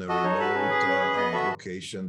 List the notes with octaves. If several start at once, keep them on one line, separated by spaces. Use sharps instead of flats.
F#4 A4 D#5
D#4 C#5
F#4 A4 B4
C#4
G#4
C#4
G#4
B3 D#5
F#4 A4 E5